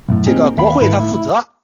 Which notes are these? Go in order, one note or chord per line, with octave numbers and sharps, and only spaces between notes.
B1 F#2 A2
A#3 C4 D#4 G4 G#4
D#2 B3 E5 F5 G5 B5
G#2 D#3 E4 A4 B4
A2 E4
E4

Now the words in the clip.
这个国会他负责